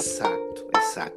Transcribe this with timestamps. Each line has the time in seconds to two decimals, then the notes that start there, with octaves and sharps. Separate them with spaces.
0.25 A#4
0.74 A4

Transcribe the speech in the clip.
Exacto, exacto.